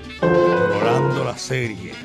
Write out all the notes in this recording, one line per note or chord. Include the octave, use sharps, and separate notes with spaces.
F2 D3 F3 C5
B4
G#2 F3 A#4